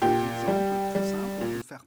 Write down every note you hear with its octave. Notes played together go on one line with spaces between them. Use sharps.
A#2 G4
G3
G3
A#2